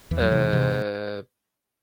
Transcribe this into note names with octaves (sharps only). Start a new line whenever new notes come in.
E2 E3
F#3
C3 E3
C3 E3